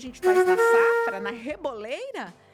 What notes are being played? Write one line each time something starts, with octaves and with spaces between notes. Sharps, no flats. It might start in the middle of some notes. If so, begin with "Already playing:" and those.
F#4
F#4
F#4
A#4